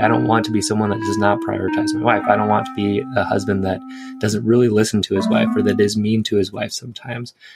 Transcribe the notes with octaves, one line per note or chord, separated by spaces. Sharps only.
C4
D#4
E4
E4
D#4
D#4
C4
B3
C4
C4
G3
A3
B3